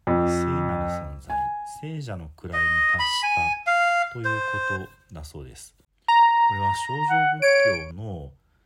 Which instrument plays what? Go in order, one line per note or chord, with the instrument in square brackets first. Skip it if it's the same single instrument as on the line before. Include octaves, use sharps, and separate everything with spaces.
[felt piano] F2
G#5
[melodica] D#5
B5
G#5
F5
C5
[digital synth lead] A#5
[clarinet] F#5
[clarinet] C#5 [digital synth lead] D7